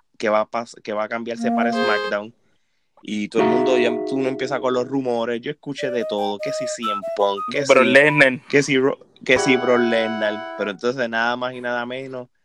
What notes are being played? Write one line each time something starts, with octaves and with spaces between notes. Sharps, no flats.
A#3
G#4 C5
D#4 F#4 G#4 E5 F5 A#5
D5
D#5
G5
D#5
E6
E5
B5
D#6
C#5
B4
C#5
B5
E4 F4 G4 G#4 D5 F#5